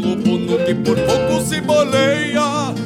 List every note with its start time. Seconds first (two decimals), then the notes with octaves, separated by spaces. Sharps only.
0.19 A#3
0.44 F#3
0.49 A#4
0.57 C5
0.69 C#3
0.84 A#4
0.94 C#2 C5
1.20 A#3
1.46 F#3
1.70 A#3
1.96 D#3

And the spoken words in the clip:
lupuno que por pouco se boleia.